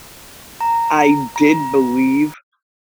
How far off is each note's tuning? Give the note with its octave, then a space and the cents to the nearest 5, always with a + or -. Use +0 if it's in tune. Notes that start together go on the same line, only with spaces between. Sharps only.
A#5 -10
A#5 +25